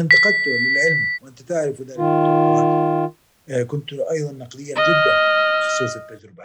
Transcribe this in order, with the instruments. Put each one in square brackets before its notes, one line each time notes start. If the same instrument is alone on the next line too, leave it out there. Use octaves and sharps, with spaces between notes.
[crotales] B6
[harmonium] D#3 F4
[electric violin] D#5 F6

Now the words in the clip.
انتقدته للعلم وأنت تعرف ذلك دكتور طوال آه، كنت أيضا نقديا جدا بخصوص التجربة